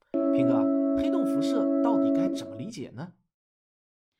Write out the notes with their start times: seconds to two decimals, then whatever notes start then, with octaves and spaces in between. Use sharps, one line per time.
0.14 C#4 E4